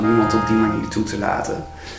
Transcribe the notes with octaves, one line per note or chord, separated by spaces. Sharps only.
D#4 G#4 D#5 F5